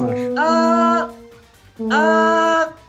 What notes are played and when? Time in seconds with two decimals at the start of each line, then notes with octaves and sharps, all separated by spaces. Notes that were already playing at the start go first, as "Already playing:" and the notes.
Already playing: B3
0.47 A#3
1.80 A3